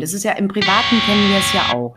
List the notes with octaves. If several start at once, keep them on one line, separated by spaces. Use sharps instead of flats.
G4 C#5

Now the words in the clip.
Das ist ja im Privaten kennen wir es ja auch.